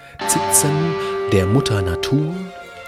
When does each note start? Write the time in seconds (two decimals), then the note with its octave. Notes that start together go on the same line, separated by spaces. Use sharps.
0.21 G4 D5 F5 A5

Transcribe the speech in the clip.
Zitzen der Mutter Natur.